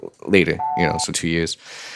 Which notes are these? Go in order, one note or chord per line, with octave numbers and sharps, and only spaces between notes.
F#5 A5